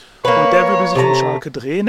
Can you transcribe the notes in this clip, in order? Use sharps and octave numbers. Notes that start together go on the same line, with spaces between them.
A#3 B4 C#5
C3 A3 A#5